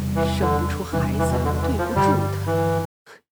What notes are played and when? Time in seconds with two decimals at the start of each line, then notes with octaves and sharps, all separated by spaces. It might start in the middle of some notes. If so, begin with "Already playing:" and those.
Already playing: E2 C3 G3
0.16 E3
0.41 D3
0.93 E2 C3 E3 G3 D4
1.19 E3
1.31 B2
1.45 D3
1.62 E3
1.79 F3
1.96 G2 D3 F3 G3
2.47 E3